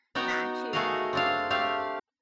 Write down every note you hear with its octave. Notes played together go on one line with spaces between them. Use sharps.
B3 D#4 F#4 G5 A#5
A3 F#4 G#4 A#4 D#5 F5
C4 D4 F5
A3 G4 F5